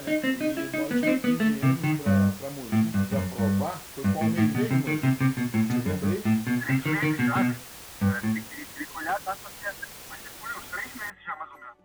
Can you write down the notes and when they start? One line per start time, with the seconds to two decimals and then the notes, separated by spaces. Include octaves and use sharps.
0.07 D#4
0.24 C4
0.41 D#4
0.57 E4
0.74 D#4
0.91 B3
1.03 D#4
1.07 C4
1.24 B3
1.40 A3
1.63 C3
1.84 D#3
2.06 G2
2.72 A2
2.94 G2
3.12 G2
3.16 F#2
3.38 G2
4.04 G2
4.21 A2
4.38 A2
4.55 B2
4.71 C3
4.87 D#3
5.03 C3
5.21 C3
5.37 B2
5.54 A2
5.70 B2
5.86 F#2
6.03 G2
6.25 A2
6.47 B2
6.69 C3
6.86 D#3
7.03 D#3
7.19 B2
7.35 B2
8.01 G2
8.23 A2